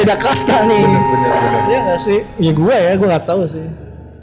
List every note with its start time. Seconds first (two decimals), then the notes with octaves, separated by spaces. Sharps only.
0.11 C3 G#4 A#5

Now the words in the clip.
beda kasta nih Bener bener bener. Iya gak sih? Ya gue ya, gue gak tahu sih.